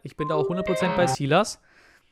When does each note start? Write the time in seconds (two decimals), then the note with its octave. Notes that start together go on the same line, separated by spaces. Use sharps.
0.19 C6
0.33 G4
0.50 D#5
0.68 C5
0.81 G#3 C#5 A#5
1.00 C3 G5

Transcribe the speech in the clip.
Ich bin da auch 100% bei Silas.